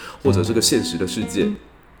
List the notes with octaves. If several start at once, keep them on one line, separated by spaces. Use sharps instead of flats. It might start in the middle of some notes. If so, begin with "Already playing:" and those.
G2
F2
B3
A#3
G#3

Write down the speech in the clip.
或者这个现实的世界。